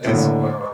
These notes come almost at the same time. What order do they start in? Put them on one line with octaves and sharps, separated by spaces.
A2 A#3 D3